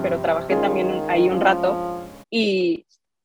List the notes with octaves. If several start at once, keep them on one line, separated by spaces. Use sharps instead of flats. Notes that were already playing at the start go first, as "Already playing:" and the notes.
Already playing: G2 C3 F3 C4
D#3 G#3 C#4 F4 G#4
F3 G#3 C#4 F4 G#4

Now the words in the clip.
Pero trabajé también ahí un rato y,